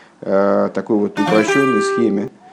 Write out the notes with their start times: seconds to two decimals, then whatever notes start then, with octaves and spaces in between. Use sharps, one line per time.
1.17 D4
1.27 F3
1.38 E4
1.48 G4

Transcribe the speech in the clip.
э, такой вот упрощенной схеме,